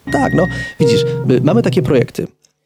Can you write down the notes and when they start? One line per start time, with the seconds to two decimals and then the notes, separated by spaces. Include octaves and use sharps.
0.07 B1 E3 C#4 A#6
0.80 C3 D#3 F3 A#4
1.24 B2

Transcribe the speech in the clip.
Tak, no widzisz, mamy takie projekty.